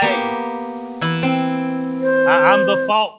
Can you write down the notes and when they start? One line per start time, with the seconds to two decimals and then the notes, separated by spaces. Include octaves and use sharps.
0.02 A#3 B3 G4
1.01 E3 E4
1.23 C4
2.01 C5